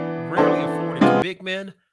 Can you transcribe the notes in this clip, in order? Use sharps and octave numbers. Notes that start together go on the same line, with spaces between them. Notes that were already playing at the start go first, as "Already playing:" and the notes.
Already playing: E3 B3 D4
E3 B3 D4 A4 C5
C3 G#3 B3 F4